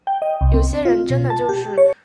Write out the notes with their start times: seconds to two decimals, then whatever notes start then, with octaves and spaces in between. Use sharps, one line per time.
0.07 G5
0.22 D#5
0.41 C2
0.54 C4
0.85 F4
1.10 B2
1.30 A5
1.49 G4
1.78 C#5